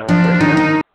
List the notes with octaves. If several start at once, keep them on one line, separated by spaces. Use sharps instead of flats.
F3 D4
D#2
D#3 D#4
D#3